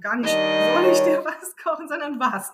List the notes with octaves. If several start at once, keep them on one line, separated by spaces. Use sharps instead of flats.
D#3 G3 D4 D#5
C#5